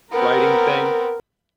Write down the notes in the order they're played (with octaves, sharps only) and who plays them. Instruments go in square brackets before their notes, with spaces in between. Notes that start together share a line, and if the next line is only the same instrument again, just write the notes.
[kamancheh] B3 C4 [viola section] A#4